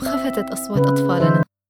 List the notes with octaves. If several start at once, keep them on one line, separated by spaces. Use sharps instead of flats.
C4 E5
C#3 B4
D#3 F3 D#4 C5 E5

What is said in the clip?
خفتت أصوات أطفالنا